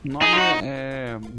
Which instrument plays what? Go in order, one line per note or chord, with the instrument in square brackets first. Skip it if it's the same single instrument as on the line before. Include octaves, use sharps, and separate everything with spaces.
[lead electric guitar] D#4 [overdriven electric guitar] G#4
[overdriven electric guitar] F4
F#4